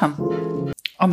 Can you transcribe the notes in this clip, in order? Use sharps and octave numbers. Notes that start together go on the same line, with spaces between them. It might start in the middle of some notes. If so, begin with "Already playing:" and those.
E3 G#3 C#4 F4 A4
C#3 F3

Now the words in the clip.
ham, om